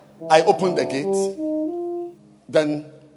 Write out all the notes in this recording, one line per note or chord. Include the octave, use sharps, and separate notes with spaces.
E3
D2
G3
D#4
F4